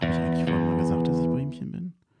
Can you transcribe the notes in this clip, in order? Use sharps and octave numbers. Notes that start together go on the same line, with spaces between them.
E2
E2